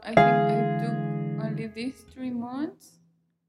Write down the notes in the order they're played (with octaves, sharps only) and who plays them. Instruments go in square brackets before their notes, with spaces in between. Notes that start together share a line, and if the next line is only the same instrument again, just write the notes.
[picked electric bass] D3 E3 G#3 [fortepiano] G#4 [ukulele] F5